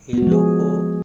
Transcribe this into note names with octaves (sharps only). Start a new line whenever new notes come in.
F3 G#3 B3 F#4 G#4